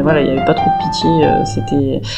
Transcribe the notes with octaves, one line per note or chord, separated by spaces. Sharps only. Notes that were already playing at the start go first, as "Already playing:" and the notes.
Already playing: G2 F3 C#4
E5
F5
G5
A5
A5
G5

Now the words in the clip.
voilà il y avait pas trop de pitié euh, c'était